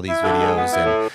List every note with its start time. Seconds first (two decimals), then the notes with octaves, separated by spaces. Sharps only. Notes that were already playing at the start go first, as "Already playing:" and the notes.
0.08 E4
0.24 D3
0.40 G#3
0.55 B3
0.71 E4
0.85 A2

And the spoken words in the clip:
these videos and